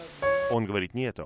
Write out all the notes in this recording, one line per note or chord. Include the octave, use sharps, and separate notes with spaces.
C#5